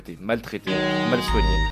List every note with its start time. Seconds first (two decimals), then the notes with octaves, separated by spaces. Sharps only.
0.67 D#3 F#3 G#3
1.28 G#1 D#2 A#5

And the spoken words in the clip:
été maltraité, mal soigné,